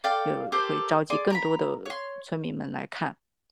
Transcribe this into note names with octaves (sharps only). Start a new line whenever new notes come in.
A4 D5 F5 G5
G4 A4 A#4 C5
G#4 D5 C6
A#4 A#5 B5
C#5 C6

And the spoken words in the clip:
就会召集更多的村民们来看。